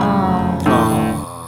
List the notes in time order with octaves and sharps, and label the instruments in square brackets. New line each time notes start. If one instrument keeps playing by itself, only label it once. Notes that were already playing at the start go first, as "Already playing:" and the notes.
Already playing: [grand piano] F#2 C#3 [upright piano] A2
[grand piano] F1
[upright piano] A2 [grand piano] D3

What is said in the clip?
ああ。